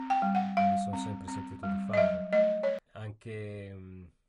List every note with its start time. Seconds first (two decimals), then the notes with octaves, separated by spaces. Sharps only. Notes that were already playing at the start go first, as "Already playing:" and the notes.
Already playing: C4
0.10 G5
0.22 G3
0.35 F#5
0.57 G3 F5
0.93 C4
1.28 C4
1.63 G3
1.93 D#5
1.97 F#3 E5
2.33 A3 D#5
2.63 C#5